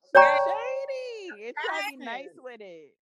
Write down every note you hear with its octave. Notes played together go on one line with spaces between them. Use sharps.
C#5 D5 G5 A#5 C#6